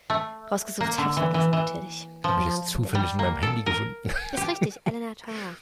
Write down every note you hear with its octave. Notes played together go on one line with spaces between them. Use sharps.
A3
A#3
D3
E3
E3
E3
F3
G3
A#3
A4
A#4
G4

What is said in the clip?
rausgesucht, hab's vergessen natürlich. Habe ich jetzt zufällig in meinem Handy gefunden. Ist richtig, Elena Tora.